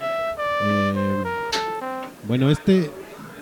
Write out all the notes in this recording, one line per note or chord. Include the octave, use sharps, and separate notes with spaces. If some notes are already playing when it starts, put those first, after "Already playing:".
Already playing: E5
D5
C5
A#4
A4
C4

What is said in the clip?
Eh, bueno, este, eh,